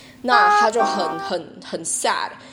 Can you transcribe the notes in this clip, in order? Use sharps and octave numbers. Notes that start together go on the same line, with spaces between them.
G#4 G#5
A3 C4 D#4 F#4 G4 G5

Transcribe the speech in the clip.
那他就很很很 sad。